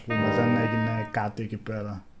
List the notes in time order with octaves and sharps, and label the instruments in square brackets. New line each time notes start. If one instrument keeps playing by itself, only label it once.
[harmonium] G2 D#3 G3 [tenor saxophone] D#4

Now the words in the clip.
πούμε, δεν έγινε κάτι εκεί πέρα.